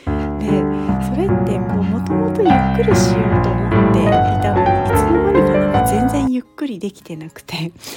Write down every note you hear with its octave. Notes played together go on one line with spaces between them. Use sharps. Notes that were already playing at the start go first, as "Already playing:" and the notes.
D2
D3 G3
C2
A#2 F#3
F#2
D#3 F#3
F#5
C2 G5
A#2 F#3
A#1
A2 G3
D#5
G1 F#5
F#5
F#2 F#3 A5
G5
A#4
D2 A4
A#4
D3 G3 C5
D5
A1 F#5
F#5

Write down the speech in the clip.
でそれってこうもともとゆっくりしようと思っていたのにいつの間にかなんか全然ゆっくりできてなくて